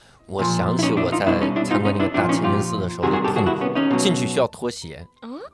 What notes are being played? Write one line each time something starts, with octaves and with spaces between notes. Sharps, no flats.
A#2 F3
E4
C#4 D#4
D4 E4
D#4 F4
B2 G3 D4 E4
C#4 D#4
D4 E4
D#4 F4
C#4 D#4
D4 E4
A#2 F3 D4 E4
C#4 D#4
F4 G4
C3 D#3 G3 F#4 G#4
F#4 G#4
G4 A4
F#4 G#4
E4 F#4
B3 C#4
C#4 D#4
B2 F#3